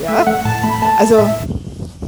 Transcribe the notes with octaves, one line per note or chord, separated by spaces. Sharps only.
A3 E5
A3 F#5
A2 A5
A3 B5
A3 A5
A3
A2 E5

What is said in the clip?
Ja, also